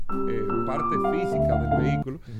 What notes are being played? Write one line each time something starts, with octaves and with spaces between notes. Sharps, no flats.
G3 C4 E6
A#2 E6
D6
G3 C4
F5
D2 E5
F5
D3 A3 F5